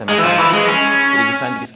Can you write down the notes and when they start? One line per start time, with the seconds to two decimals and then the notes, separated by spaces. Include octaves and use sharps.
0.09 G#3
0.18 E3
0.24 F3
0.39 E3
0.54 G#3
0.68 C#4